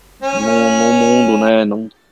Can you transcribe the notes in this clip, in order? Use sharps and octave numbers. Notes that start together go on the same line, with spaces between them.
C#4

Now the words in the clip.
no, no mundo, né, não